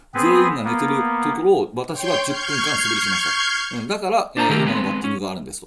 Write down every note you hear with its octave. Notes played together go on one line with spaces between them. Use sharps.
B3 C4 G#4 B4
A#3 B3
C#5 G5 C6 G6
C#6 F6 G6 G#6 C7
D4 C5 A5 A#5
D#3 A3 G4 A#4
G#3 B3 C4
C#4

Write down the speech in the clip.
全員が寝てるところを私は10分間素振りしましたと。うん、だから、えー、今のバッティングがあるんですと。